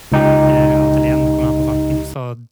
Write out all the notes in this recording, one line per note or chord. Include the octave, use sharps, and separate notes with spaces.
C#2 D#4 G4